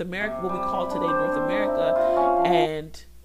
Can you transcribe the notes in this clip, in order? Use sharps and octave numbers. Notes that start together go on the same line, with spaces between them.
C3
G3
B5
D4
C5
C4
D#4
E4
F4
C#4
F3